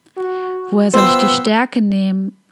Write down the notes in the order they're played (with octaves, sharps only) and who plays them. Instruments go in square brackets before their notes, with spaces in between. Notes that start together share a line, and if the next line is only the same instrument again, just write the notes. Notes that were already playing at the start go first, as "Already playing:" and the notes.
[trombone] F#4
[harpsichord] F3 C4 [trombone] B3 [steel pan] C5 [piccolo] E6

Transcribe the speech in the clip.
Woher soll ich die Stärke nehmen,